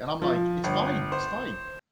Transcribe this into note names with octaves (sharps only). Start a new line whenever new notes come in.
F3
G1
C5